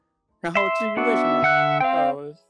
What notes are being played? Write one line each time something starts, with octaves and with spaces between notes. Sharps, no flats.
E5 C6
B3 D4 F#4 E5
D3 F#5 F#6
C4 F5 G5